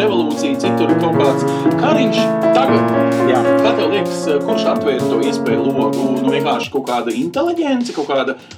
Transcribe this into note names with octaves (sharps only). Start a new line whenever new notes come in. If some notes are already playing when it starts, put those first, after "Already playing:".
Already playing: A#2 C#4
A#2
C#4
A#2
E3
C#3
C#3
E3
A3
A3
E4
A#2
C#4
F4
C#4
C#4
F3
C#4
A3
A3
C#3
A#3
C#3
C#3
A3
A#4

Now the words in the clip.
revolūcija, citur kaut kāds kariņš. Tagad Jā. Kā tev liekas, kurš atvēra to iespēju logu? Nu, vienkārši kaut kāda inteliģence, kaut kāda